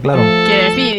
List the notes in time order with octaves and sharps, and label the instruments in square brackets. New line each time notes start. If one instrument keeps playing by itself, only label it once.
[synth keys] F3 A3 [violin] A4